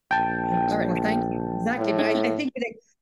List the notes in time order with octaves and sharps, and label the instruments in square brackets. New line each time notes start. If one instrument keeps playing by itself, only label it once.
[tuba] A#1 [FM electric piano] G5 A5
[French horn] A2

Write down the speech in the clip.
All right. Well, thank you. Exactly. But I, I think that